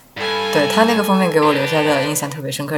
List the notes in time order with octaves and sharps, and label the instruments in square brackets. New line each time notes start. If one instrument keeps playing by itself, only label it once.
[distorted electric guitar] G2 [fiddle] A4 G#5
[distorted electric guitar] D4 G4 [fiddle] B4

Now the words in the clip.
对他那个封面给我留下的印象特别深刻。